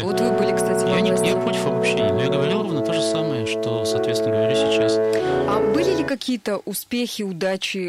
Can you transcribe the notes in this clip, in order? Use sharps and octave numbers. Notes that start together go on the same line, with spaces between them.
B2 F#3 A3 F#4
F#4
A4
A4
B4
B4
E5
C#5
C#5
A4
A2 A3 E4
F#4
E4
C#4
E4
E4
E2 C#3 E3 F#4
A4
C#5
B4